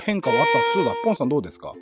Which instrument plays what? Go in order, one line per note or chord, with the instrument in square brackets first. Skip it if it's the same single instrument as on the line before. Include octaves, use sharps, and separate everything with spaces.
[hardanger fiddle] A#4